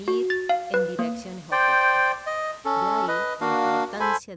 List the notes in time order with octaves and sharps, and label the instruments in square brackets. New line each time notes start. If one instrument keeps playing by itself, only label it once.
[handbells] F#4
A6
F5
B4
A#3
[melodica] C5 D5 G5
D#5
C#4 A4
B4 D#5
A#3 D4 F#4 F5
A4 C5 G#5 B5